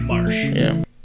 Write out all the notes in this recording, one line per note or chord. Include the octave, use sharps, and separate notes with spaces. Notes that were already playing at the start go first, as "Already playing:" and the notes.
Already playing: B1 A#2 E5
F3
A3
C#3
E3